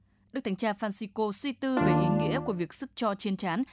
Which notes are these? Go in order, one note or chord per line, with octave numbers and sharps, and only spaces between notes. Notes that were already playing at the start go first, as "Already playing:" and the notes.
D#2 D4 F4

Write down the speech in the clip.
Đức Thánh Cha Francisco suy tư về ý nghĩa của việc sức cho trên chán